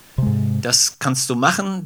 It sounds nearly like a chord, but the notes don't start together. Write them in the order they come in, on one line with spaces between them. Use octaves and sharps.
C3 G#3 G#2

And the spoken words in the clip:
Das kannst du machen.